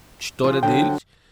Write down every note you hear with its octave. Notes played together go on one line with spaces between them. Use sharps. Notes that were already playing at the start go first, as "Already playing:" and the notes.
F3 F4 G#4
D3 F3 F#3 G5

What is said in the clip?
história deles.